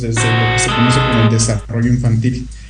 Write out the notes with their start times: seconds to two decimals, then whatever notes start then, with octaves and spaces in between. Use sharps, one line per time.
0.17 F#4 C5
0.69 G#3 A4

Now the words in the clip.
desde lo que se conoce como el desarrollo infantil,